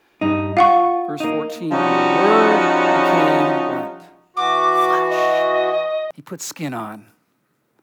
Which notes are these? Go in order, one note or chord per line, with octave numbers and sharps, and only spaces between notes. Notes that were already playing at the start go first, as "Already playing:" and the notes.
G2 D#4
F4 F5 F#5 C#6
A#3 D#4
F3 G3 C#4 D#4 F#4
E3 F#4 D6
D#5